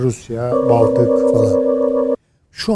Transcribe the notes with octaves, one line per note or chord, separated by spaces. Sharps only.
C4 A#4 B4 C#5 D5